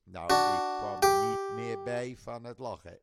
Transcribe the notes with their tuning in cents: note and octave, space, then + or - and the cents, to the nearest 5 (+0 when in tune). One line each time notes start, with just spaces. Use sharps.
D4 +0 F#4 +5
G4 +0 G5 +0